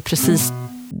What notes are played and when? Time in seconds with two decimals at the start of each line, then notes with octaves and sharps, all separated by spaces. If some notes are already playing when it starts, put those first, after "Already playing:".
0.18 C4
0.23 C3
0.28 G#3
0.34 E3
0.39 B2